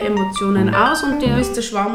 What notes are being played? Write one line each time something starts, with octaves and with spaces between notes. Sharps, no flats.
G#4
A#5
D6
A2
D5
G6
D4
C#2
G4